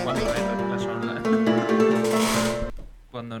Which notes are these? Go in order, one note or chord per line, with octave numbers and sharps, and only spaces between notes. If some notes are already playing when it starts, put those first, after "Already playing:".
Already playing: A#2
E5
A#3
D5
G3
A#2
A#2
A#3
A3
A#2 E4
F4
A3 G4
A4
A#2 A#4
A3 E5
A#2 C5